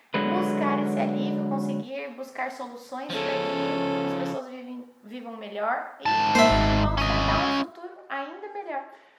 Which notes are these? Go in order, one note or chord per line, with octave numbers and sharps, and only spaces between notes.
D3 F#3 G#3 B4
C#3 F3 C#4 A4
G#2 A5
A#3 C5 E5
G#1
C#4 D#5